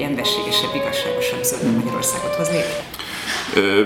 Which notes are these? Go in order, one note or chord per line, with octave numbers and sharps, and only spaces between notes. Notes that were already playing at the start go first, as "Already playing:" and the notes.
G#3
C#5
B4
C5
D5